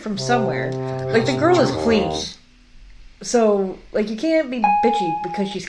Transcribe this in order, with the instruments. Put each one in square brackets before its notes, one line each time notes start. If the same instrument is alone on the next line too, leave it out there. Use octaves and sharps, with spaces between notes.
[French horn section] C3
D#2
[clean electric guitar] G#5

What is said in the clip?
from somewhere. Like the girl is clean. So like you can't be bitchy because she's